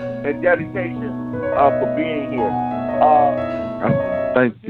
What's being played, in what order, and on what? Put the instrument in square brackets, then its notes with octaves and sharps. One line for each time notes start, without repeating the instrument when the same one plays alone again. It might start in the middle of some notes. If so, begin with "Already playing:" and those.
Already playing: [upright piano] B2 C#5
A3
D#4
B2
B2
A3
D#4
B4
B2 C#5
D#5
B2 E5
A3
D#4
B2
G#5
B2 F#5
A3 E5
D#5
D#4 C#5
B2 C#5
E4 E5
A3
C#4
C#5
F#3 D#5
E5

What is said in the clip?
and dedication uh, for being here. Uh, Thank you.